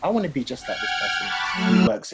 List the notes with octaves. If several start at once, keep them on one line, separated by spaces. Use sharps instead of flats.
F#5 G5 F6 G#6
A5 B5 C#6 D6 F#6
F#3 A3 E6 F6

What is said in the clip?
I want to be just like this person who mm-hmm. works